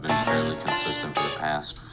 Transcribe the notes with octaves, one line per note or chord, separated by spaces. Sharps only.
A#2 A3 D4 A5
C#4 A#4 C#5
D4 F4 A5
G#4 C#5 D5